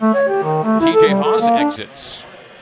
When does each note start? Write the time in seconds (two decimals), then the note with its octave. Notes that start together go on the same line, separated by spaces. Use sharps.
0.02 A3
0.14 C#5
0.28 G4
0.43 D#3
0.63 A3
0.80 E4
0.94 A4
1.08 G3
1.24 A4
1.41 A#3
1.58 D4